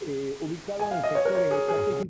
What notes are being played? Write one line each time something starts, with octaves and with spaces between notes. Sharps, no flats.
G#5
F5
D#5
C#5
A#4
C#5
G#4
G#4